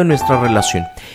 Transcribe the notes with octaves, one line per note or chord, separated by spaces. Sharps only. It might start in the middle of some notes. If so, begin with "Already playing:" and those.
G5
A5
G5
G5
F#5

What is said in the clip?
en nuestra relación.